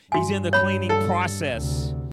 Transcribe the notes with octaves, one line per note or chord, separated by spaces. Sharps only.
G2 F#4 G#5
C#5 B5
A4
D2 C3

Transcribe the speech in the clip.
He's in the cleaning process.